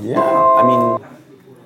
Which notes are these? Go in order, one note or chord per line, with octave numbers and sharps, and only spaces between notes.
E4 C5